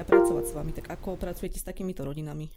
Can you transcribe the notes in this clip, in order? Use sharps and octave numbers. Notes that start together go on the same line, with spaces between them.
F4 G4 A#4